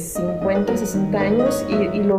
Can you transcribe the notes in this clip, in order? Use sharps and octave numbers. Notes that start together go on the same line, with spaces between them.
G#2 D#5
D#5
G#2 D#5
B4
F#3 A#4
D#3
G#2 B4
D#5
G#2 C#5
F#3 E5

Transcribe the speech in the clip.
50, 60 años y, lo